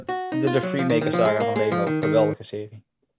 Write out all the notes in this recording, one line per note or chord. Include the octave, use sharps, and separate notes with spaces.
F#4
D#4
F4
F#3
F3
D#3
D#3
F3
G#3
A#3
G#3
F3
D#3
D#3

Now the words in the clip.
eh, de, de Freemaker saga van Lego, geweldige serie.